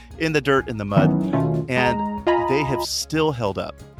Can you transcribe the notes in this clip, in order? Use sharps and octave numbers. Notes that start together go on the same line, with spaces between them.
D#3 E3 F#3 B3 C#4
B2 D#3 A3 C#4 F4
G#3 A#5
F4 D#5 G#5 A#5 B5